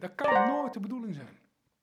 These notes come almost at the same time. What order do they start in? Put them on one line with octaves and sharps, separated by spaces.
D5 A#5 C5 F#5